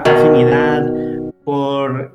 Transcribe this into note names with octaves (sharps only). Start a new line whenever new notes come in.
B2 D#3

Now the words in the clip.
afinidad por